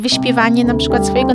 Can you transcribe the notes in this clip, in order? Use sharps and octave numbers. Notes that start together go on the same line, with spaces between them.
C3
C3
D2
G3
C4